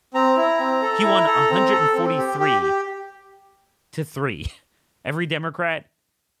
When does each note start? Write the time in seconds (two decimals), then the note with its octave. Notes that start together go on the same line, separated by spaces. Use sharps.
0.14 C4 A#5
0.37 E4
0.59 C4
0.82 A4
1.04 E4
1.27 A4
1.50 C4
1.72 A4
1.94 C4
2.18 G4
2.40 G4
2.62 G4